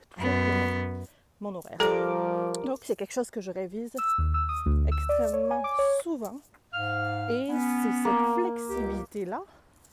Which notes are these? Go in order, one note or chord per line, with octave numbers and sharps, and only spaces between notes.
F#2 B3
F3 G3 A4 A#4 D6
E6
D#2
E6
D#6
D2
E6
D5
C#5
G#5
D6
C#5
G#2 F5 F6
B3 C#4
A#3
C#2 G4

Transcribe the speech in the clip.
tout simplement mon horaire. Donc c'est quelque chose que je révise extrêmement souvent et c'est cette flexibilité-là